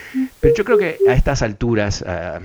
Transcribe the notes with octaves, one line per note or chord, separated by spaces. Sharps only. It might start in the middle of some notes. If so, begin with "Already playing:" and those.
C4
A#4
G#4
G4